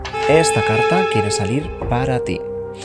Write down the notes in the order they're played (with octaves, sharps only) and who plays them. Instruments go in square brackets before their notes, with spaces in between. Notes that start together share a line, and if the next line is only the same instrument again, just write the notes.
[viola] A4 [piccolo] G#5